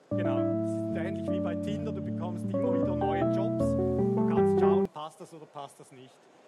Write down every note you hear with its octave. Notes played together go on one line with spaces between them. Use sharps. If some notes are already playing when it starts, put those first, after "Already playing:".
A2 G3 D4 D5
E4 E5
E4 E5
A2 F#3 A3
G2 D3 F#3 A3
G2 F#3 A3 D4 D5
F#2 D3 F#3 A3
A2 F#3 A3
A2 G3
C#4 C#5
B3 B4
C#4 C#5
E2 B2 A3 D4 D5
G4 G5
B2 F#3 A3 E4 E5
E2 B2 A3 C#4 C#5
F#4
B2 G3 A3 G4
A3 A4
G2 E3 G3 G4
F#4
G3 G4